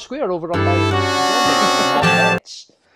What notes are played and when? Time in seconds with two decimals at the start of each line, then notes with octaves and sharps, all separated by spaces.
0.54 G2 E4 A4
0.91 C#4 D4 F#4 F#5
1.46 C4 D#5
2.02 A2 F3 F#3 G4 A5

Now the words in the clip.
Square overrun by zombies and not Neds.